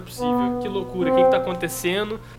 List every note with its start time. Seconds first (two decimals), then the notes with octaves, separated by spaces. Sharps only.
0.18 B3
1.02 C4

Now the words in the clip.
possível, que loucura, o que, que tá acontecendo?